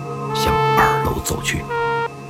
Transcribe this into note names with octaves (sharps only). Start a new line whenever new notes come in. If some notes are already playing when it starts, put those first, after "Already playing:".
A4
A#4